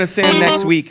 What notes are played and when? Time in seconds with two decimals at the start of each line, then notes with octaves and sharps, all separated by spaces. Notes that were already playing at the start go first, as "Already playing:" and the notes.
0.23 G3 D4
0.31 D#4
0.48 D#4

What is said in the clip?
to sin next week